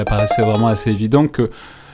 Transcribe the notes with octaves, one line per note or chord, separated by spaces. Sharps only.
G5
D#5
F5
F5
G#4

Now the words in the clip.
apparaissait vraiment assez évident que